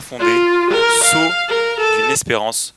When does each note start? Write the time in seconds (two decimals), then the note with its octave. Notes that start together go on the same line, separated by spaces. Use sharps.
0.19 F4
0.71 A#4
1.04 F5
1.49 A#4
1.80 A4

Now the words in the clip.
fondée, saut d'une espérance